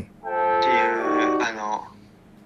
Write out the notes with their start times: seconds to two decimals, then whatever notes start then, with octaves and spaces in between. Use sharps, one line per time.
0.25 F4 A4 C5 E5 G5
0.99 D#4 F#4 G4 D5